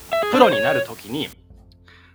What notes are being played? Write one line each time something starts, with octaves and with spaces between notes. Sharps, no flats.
E5
G#4
D4
C5
C#5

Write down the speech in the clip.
プロになるときに、